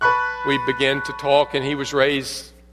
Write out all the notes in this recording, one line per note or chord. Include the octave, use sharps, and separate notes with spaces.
B4 A5 B5 C#6 F#6